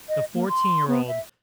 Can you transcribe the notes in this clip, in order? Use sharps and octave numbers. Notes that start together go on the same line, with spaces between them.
D#5
A#3
C6
B3
E5